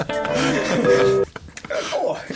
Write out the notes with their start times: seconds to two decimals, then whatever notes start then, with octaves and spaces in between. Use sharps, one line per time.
0.10 A3 D4
0.28 D2 B4
0.54 D#4 C5
0.85 C2 G4 B4